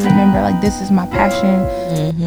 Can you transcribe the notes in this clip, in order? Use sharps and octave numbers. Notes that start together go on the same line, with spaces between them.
B3 D#4 B4 G5
E4 F4 C#5